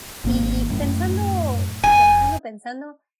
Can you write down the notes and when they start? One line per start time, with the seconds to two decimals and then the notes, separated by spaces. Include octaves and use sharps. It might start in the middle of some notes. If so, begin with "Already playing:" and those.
0.24 G#1 A#3
0.69 F#2 A2
1.84 F1 G#5